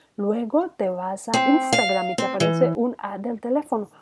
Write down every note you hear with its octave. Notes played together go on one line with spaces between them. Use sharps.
C4
F5
C4
E3